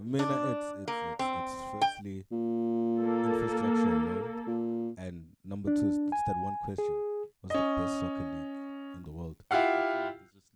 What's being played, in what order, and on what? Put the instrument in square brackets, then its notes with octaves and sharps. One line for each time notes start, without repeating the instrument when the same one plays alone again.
[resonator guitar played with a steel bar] D4
A#3
C4
G5
[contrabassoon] A#2
[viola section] A#3 A4
[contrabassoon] A#2
[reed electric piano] D4
G#5
G#4
[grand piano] C#4 D#5
E4 F4 G4 F5 F#5